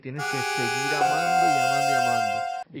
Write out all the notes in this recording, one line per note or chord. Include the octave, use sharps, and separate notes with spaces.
G4 G#4 F#5
C5 F5 F#5